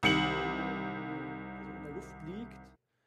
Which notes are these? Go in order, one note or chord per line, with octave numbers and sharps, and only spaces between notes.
C2 D#3 C#7 F#7